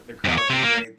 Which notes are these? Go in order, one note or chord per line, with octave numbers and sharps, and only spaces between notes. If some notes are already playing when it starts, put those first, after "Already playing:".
E2 G2
C#5
C3 C4
A#3